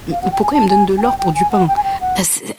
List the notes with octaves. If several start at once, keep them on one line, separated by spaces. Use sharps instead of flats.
F5
F#5
G5
G#5
A5
G#5
G#5
G5
G5
G#5
F#5
G5
G#5
G5
F#5